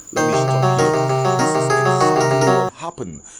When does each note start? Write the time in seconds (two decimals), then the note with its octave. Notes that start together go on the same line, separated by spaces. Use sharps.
0.17 D#3 C5
0.33 C3
0.48 C3
0.63 F#3
0.79 D#3 A#4
0.94 C3
1.10 C3
1.25 F#3
1.39 D#3 A#4
1.55 C3
1.70 C3 G#4
1.86 F#3
2.01 D#3 F#4
2.16 C3 A#4
2.31 C3
2.41 A#4
2.47 F#3